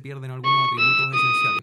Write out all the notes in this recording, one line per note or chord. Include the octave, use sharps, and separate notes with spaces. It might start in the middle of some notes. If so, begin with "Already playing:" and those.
C#6
E6
D#6